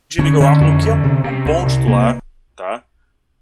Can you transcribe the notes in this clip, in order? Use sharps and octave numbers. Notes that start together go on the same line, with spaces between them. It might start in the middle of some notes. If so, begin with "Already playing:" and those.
D3 C#4
D3 C#4
F2 C#4
D3
C3
C3
C2
C3
C3 A#3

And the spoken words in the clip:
Jimmy Garoppolo, que é um bom titular, tá?